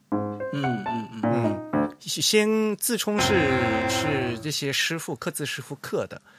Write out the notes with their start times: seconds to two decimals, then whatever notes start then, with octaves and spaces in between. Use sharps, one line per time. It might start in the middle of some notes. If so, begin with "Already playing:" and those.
0.12 G#2
0.40 C5
0.64 F#5
0.86 A5
1.23 A#2
1.44 D#4
1.73 D2
3.19 C#2 F#2 A2 C4 D#7